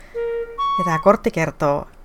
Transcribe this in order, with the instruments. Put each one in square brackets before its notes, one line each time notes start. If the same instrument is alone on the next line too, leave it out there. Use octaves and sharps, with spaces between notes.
[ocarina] A#4
C#6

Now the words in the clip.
Ja tämä kortti kertoo,